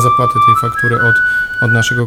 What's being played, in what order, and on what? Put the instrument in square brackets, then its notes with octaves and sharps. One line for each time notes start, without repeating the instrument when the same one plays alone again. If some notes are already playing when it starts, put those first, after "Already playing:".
Already playing: [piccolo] D6
D6
E6
G#6
E6
F#6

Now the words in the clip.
zapłatę tej faktury od od naszego